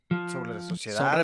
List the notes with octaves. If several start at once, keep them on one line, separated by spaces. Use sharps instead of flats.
F3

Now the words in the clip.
sobre la sociedad, Son güey.